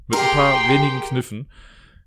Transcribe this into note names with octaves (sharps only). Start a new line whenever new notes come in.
G4 G#4 A#4 G5 A#5 C6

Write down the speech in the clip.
Mit ein paar wenigen Kniffen.